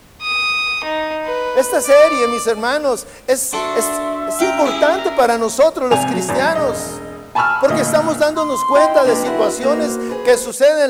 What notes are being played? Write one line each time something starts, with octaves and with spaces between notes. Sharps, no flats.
D#6
D#4
B4
D5
D4 F#4 A4 E5 C6
C#4 F5 G5 A#5
E4 G4 G#4
A#4
G#1 C3 G#5 F7
F#3
G#1 F#2
E1 D#5
G#5 A5 B5 C#6 E6 F6
D2 A#2 D#5
C6
D#4 E4 G5
F2 A#3 D4 B4
E4 F#4 G#4
A#3 F#4 C5
G#4 B4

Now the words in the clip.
Esta serie, mis hermanos, es, es, es importante para nosotros los cristianos. Porque estamos dándonos cuenta de situaciones que suceden.